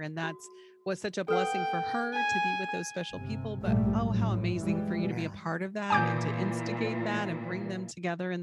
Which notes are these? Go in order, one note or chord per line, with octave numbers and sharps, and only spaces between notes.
F#4
A4 B4 F#5 G5
G#5
G1 C3
A#1 G#2 G3 A3
F#2 A2
E3 G3 G#3
A#2 E3 G#5 D6 G6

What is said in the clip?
And that's was such a blessing for her to be with those special people. But oh, how amazing for you yeah. to be a part of that and to instigate that and bring them together in